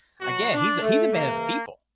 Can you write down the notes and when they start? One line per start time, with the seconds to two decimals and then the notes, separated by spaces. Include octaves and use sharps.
0.21 B2 F#3 F#4
0.52 D4
0.82 A3
1.13 C#3 E3 A#3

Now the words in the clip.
again, he's a, he's a man of the people,